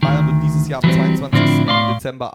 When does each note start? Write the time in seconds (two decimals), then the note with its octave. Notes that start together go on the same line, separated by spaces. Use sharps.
0.03 D2 D#3
0.84 E3 F#3 G3 C4
1.33 A2 D3 F3 C4 D4 E4
1.67 A2 D5 F5 C6